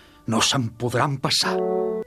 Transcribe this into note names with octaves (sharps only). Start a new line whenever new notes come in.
F#3 A3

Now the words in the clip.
No se'n podran passar.